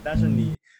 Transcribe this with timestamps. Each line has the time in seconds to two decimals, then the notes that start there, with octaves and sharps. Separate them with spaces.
0.14 A2 E3
0.38 D#3